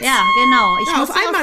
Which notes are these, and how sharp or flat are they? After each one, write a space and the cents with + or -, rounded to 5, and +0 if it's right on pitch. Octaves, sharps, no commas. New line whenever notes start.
C#6 -45